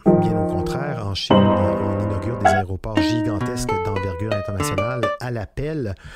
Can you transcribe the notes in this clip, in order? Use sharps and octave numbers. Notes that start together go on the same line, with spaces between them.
D#3 F3 D#4
E2 G2 C5 D#5 A#5 F#7
E5 F#5 F6 G#6
D#4
B2
A4
B4
D#5
D3
D5
D5